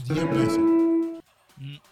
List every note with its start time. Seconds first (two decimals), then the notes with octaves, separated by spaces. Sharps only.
0.10 D#3
0.17 E3
0.24 C#4
0.32 A3
0.39 E4